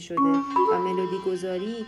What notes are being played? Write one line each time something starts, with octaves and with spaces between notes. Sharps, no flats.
C#4 C#6
F#4 B5
A4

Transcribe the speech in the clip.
شده و ملودی گذاری